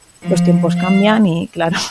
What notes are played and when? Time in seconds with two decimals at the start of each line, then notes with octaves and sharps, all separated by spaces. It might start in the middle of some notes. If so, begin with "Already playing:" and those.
0.22 F3
0.76 F5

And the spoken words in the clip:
los tiempos cambian y claro.